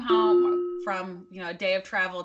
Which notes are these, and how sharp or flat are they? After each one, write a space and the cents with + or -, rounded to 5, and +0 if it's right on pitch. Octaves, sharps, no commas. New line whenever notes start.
F4 +25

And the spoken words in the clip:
home from you know a day of travel